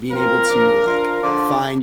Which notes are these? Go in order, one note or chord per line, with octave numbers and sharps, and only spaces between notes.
F3 C4 F4 A#4
F3 A#3 D4
F3 D4 F4
D3 F3 D4 F4 D5